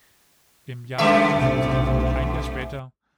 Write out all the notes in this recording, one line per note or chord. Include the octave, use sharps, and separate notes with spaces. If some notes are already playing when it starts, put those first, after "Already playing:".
F#2 D#3 G#3 A3 E5
B1 A2 C3